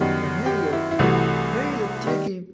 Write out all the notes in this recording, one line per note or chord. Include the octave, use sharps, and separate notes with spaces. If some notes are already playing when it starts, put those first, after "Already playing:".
Already playing: F#2 D#3 G3 B3
G4
E4
E4
C2 C3 E3 A3 F#4
D#3 G3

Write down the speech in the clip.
een, een hele, hele tricky,